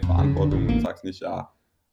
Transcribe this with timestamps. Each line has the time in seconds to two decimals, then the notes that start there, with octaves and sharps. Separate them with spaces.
0.03 F2
0.18 C#3
0.37 D3
0.51 A1
0.69 A#3